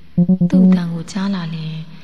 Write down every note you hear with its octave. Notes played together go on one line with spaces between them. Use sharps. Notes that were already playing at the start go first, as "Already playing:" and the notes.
F3
F#3
F3
F#3